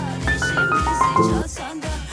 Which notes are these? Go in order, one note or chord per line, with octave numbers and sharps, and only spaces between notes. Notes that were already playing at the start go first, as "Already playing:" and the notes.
Already playing: F2 C3
A6
F#6
F6
D#6
A#5
C6
A2 F3 A3 C6